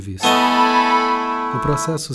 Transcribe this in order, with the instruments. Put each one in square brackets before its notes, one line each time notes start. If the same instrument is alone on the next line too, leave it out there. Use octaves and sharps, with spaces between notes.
[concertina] A3 E4 [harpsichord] B3 D#5 [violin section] A4 G#5 B5